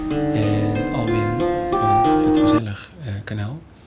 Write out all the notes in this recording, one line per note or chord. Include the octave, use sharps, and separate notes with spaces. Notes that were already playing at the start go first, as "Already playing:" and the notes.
Already playing: G3 D#4
D3
B3
C5
F4
F3
G4
D#3
D4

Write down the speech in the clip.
En Alwin van het Vet Gezellig uh, kanaal,